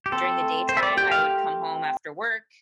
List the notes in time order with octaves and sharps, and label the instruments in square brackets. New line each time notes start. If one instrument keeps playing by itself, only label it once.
[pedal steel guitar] G4
[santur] C4 [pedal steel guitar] A4
[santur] A3
[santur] A#4 [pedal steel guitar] C5
[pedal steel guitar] E5
D5
[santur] G4 [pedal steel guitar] G5
[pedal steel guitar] F5